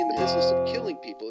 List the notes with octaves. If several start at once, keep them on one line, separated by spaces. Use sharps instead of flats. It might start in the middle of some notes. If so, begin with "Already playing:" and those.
Already playing: F5 G#5
F2 C3 F3